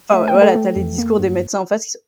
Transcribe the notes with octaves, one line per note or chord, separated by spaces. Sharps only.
A3 E5
G5
A3
A4
A3
F2
A#3
G2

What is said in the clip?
enfin voilà t'as les discours des médecins en face qui...